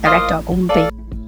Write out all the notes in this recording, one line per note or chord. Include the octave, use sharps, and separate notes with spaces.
A#3 F4 C5 D#5 D#6
F4 A4 D5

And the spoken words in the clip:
director của công ty.